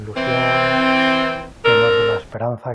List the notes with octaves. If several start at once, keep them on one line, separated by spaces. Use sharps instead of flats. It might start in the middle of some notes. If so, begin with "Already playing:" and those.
E3 C4
C4 D4 A4 A#4